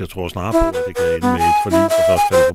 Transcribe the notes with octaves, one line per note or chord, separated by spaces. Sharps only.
E4
B4
B4
B3
G#5
E4
E5
G#5
C5